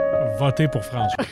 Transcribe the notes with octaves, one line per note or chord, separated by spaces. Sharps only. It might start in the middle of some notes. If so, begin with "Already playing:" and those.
Already playing: C#5 D#5
D#5
F#5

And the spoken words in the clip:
Votez pour François.